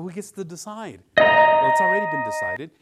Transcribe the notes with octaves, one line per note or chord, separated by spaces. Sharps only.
D#5 A#5